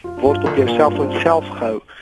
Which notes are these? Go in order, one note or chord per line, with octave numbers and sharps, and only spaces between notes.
F2 F4
D4
G2 F4
D3
G2
A#2
G2 F4
D4
C4
D4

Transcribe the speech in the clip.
word op jou selfoon self gehou.